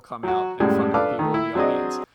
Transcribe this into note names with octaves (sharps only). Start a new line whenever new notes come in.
F#3 F#4
F#2 A2 G3 G#3
D4 A4 B4 F5 D6
D#3 A3
E4
F#3 C4 D4 G#4 D#5